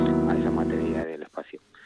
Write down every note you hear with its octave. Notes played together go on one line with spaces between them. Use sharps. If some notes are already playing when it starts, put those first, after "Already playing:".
Already playing: D#2 D#3 F#3 B3 E4